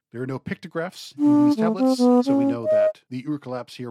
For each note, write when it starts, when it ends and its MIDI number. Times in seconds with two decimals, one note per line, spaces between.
1.19 1.52 62
1.57 1.72 57
1.78 1.93 60
1.98 2.20 59
2.26 2.50 61
2.64 2.88 75